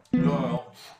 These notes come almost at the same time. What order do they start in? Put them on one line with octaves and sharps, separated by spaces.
B3 F3 E3